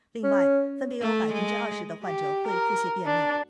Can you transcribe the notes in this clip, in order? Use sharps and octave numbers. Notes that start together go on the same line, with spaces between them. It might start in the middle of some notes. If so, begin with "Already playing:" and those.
C#4
A3
G#3
G4
A#4
D4